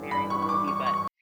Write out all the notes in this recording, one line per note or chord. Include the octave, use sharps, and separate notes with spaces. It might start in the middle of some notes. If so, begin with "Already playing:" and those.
Already playing: A1 G2
B5
C#6
C#6
D6
C#6
C#6